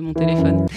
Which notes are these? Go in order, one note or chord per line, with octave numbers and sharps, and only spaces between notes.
E3
F#2